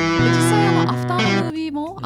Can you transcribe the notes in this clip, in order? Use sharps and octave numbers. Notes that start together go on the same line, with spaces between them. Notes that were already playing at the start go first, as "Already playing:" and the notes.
Already playing: E3
B2
A3
G3